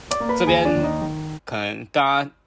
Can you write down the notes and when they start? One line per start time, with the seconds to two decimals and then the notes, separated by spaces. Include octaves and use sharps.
0.11 D5 D6
0.20 A#3
0.29 B4 B5
0.47 D#2 G#4 G#5
0.65 D4 D5
0.75 D#2
0.83 D#4 D#5
1.02 D#3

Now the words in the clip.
这边可能大家